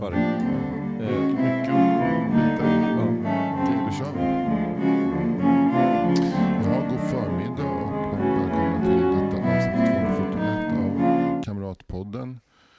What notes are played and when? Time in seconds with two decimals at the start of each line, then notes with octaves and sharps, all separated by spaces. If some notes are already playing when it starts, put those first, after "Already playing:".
0.11 A2 F3 A#3 D4 G4
0.42 D#2 D3 G3 C4
0.74 D3 G3 A#3
1.04 D#3 G#3 C#4 F#4
1.35 B2 G#3 C4 E4
1.66 C#3 F#3 A3 C#4 F4
1.97 D2 C3 E3 A3
2.28 D2 D3 G3 A#3 D#4
2.59 D3 F#3 A#3 D#4 G4
2.91 A#2 F3 A3
3.21 G#2 D#3 F#3 A3 C#4
3.52 F#2 C#3 F#3 A3 C4
3.84 G2 D3 G3
4.15 D#3 G#3 C4 F4
4.45 D2 D3 F3 G#3
4.75 C#3 F3 G#3 C#4 F#4
5.07 D#2 D3 F3 A#3
5.37 F#2 C#3 F3 A#3 C#4
5.69 C3 E3 A3 D4 F4
5.99 D2 C#3 F3
6.31 D#2 D3 F#3 A3 C4
6.62 D#3 F#3 A#3 D4
6.93 D#3 F#3 A3 D4
7.23 C3 F3 G#3
7.54 F2 C3 D#3 G#3 C#4
7.85 C3 D#3 G#3
8.16 C#3 E3 A3 C#4 F#4
8.47 E2 C#3 E3 A3 C#4
8.78 A2 F3 A3 C#4 F#4
9.09 G#2 D#3 G3
9.41 B2 F#3 B3 E4
9.71 A#2 G3 C4 E4
10.02 F#2 D3 G3 B3
10.34 A2 F#3 B3 D#4
10.64 F#2 D3 F#3 A#3
10.95 C#3 F3 A#3 D4 F4